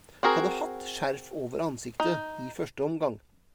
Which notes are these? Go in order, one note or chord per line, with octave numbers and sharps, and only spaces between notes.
C4 F#4 G#4 A#4
D#4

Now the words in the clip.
hadde hatt skjerf over ansiktet i første omgang